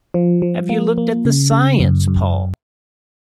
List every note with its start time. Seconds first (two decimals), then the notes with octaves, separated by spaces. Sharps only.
0.14 F3
0.42 F3
0.69 A#3
0.98 A#3
1.25 C#3
1.52 C#3
1.80 F#2
2.08 F#2